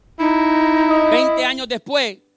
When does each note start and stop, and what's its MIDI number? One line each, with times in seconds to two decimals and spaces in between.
0.20 1.14 63
0.20 1.61 64
0.90 1.47 75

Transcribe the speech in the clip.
20 años después